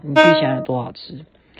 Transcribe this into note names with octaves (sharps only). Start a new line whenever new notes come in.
D#4